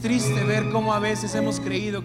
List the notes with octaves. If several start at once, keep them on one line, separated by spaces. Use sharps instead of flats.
C3 E3 G#3 D6 D#6
A5
F3 C#4 B6